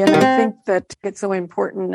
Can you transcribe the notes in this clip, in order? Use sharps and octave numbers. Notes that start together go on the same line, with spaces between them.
D#4
D#3
C4